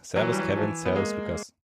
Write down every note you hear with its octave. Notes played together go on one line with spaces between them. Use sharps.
E3 F#3
G3
E3 F#3
F3
E3
B3
G#3 A#3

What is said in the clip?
Servus Kevin, Servus Lukas.